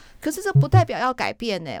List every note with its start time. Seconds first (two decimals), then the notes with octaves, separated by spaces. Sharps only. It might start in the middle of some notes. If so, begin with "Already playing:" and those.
0.55 C#3
0.73 A2